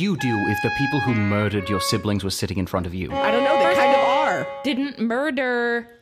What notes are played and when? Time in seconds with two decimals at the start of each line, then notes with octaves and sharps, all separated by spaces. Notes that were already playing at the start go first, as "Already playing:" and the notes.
0.20 G#5
1.07 G#3
1.58 C#5
3.13 C#4 G#4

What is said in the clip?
you do if the people who murdered your siblings were sitting in front of you? I don't know. They First kind of of all- are. didn't murder